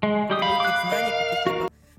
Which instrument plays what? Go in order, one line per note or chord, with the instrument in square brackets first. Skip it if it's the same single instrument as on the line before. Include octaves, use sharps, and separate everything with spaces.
[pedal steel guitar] G#3
G3 G4 D#6
[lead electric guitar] F5 [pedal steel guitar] B5
[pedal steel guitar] D6 F#6
A#4 D#5
F#4 A#4